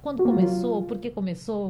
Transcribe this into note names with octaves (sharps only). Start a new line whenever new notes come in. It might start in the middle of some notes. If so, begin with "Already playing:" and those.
F#4
A#3
F4
F#3
F4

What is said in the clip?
Quando começou, por que começou?